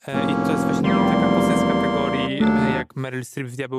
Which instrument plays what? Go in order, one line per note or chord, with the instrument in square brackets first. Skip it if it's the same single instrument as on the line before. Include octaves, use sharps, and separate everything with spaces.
[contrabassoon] F1 [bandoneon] A2 A#3 C#4
[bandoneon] E2 A#3 C6 [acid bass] G3
[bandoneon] D#2 F#3 D4 [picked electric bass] A3